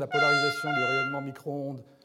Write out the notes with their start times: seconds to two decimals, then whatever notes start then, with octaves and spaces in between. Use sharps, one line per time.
0.13 F5
0.67 F5